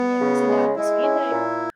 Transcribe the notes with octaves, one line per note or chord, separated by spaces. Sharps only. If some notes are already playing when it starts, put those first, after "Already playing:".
Already playing: B3
C#3
G#3
G#3 E4
C#4
A#2